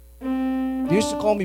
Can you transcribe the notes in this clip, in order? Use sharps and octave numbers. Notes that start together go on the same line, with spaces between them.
C4
D4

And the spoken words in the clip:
They used to call me